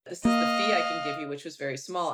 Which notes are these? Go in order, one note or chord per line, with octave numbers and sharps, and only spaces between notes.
A#3 D#5 F5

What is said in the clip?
This is the fee I can give you, which was very small.